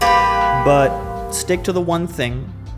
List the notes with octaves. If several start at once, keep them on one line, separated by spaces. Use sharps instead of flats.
G3 A#3 G4 B4